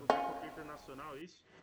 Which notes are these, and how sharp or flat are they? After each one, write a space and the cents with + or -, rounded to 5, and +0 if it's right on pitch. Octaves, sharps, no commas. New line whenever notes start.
C#4 +0 F4 +25 F5 +0